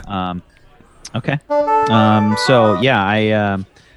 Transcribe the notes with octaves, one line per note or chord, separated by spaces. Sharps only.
D4
A4
D5
D6
B4
F#4
D#5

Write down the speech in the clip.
Um, okay. Um, so yeah, I, um,